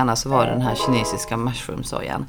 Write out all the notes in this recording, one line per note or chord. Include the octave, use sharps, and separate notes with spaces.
D#3 G3 D#5 F5 G5
G#3 C#4 F#4 D5
E4 G#4 A4 B4 D#5 G#5 B5 C6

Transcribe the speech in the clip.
annars så var det den här kinesiska mushroom-sojan.